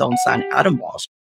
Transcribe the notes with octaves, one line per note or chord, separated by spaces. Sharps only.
F#5
G4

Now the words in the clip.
own son, Adam Walsh.